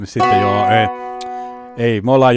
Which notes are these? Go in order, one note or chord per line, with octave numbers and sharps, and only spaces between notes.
B3 F#4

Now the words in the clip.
niin sitten joo, ei, ei, me ollaan